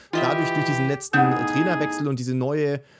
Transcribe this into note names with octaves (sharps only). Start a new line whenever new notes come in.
E3 F4 G4 D#5 E5
A2 B3 D#4 G#4 F#5 G6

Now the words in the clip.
Dadurch, durch diesen letzten Trainerwechsel und diese neue